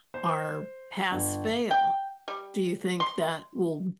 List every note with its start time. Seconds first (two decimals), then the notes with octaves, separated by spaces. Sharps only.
0.14 C5
1.11 G1
1.71 G5
2.28 G3
3.00 C6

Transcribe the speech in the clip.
are pass fail? Do you think that will